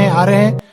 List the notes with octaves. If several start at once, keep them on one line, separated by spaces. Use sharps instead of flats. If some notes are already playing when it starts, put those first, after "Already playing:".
Already playing: C3 D#3 F#3 C4 D#4 D#5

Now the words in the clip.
हैं, आ रहे हैं